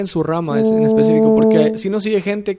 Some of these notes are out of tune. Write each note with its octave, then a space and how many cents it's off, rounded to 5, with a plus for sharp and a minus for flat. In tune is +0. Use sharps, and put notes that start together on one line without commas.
A3 +0